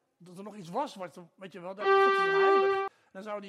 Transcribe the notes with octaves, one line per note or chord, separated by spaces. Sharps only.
G4